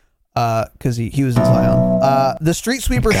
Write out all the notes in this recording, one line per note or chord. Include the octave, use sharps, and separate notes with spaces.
B1 E5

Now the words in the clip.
because he, he was in Zion. Uh, the Street Sweeper Okay.